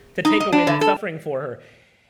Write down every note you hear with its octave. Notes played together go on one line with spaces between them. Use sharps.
D#4
D#5
D4
D3
A4